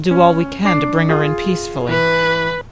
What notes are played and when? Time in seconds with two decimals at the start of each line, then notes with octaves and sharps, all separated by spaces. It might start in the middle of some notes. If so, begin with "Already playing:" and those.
0.11 C#4
0.65 D4 D6 C7
1.09 F4 G#4
1.89 E3 B4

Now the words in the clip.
do all we can to bring her in peacefully.